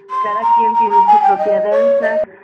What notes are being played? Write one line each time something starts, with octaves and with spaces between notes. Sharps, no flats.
C6
A#5
A#5
A#5
G#5
G5
D#5
C#5
D#5